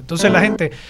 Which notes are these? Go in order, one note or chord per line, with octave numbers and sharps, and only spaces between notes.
G3
C2 C3 E3 A3 C4